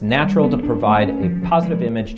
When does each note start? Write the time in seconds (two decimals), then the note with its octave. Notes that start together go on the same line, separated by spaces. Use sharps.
0.24 G3
0.43 B3
0.63 D4
0.83 A3
1.03 C#4
1.22 F3
1.43 F3
1.63 G#3